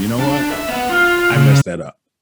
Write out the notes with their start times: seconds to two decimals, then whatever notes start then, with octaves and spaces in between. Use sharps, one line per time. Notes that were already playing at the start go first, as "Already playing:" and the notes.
0.19 D4
0.51 E5
0.69 B3
0.90 F4
1.32 C#3